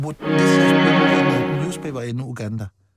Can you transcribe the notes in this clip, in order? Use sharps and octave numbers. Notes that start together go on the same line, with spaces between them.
D#3 F#3 C#4